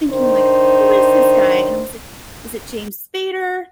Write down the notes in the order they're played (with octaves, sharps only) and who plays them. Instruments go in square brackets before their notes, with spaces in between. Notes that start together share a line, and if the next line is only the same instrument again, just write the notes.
[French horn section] D#3 D4 C5